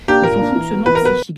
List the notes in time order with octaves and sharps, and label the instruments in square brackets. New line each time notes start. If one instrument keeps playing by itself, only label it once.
[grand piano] A#3 D4 [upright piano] G4
[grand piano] A#2 [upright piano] A#4
[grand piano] A#3 D4
E3
B3 F#4
[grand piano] E3 [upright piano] B4
[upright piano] A#4
[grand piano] B3 F#4 [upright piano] B4